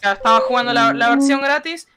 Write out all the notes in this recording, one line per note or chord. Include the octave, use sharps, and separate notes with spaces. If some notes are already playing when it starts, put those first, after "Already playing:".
C5
C#3
C#4